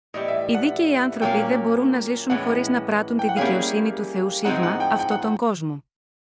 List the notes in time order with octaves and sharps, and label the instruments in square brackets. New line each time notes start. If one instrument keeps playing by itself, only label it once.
[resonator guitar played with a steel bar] A2 E3 G3 [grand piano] D#5
[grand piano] E5
F#5
[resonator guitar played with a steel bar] A#2 F#3 A#3 C#4 [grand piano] G5
[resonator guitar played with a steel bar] A2 E3 G#3 C#4 [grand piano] F#5
[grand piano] G5
F#5
[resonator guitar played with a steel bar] G3 A#3 C#4 E4 G#4 [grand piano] F5
[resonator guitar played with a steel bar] A2 F3 G#3 C4 D#4 [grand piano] F#5
[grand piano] F#5
G5
G5
F#5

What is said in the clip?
Οι δίκαιοι άνθρωποι δεν μπορούν να ζήσουν χωρίς να πράττουν τη δικαιοσύνη του Θεού Σίγμα, αυτό τον κόσμο.